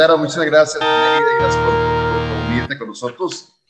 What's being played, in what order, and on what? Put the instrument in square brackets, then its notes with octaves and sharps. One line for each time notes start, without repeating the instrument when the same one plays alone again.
[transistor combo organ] D#4 G5 A5 [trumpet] A#4
[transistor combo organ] D#2 A#2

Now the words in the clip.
muchas gracias, bienvenida y gracias por, por, por, por, unirte con nosotros.